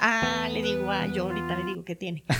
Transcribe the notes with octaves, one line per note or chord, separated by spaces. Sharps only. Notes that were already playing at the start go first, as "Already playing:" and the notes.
E2 B3
B4
F4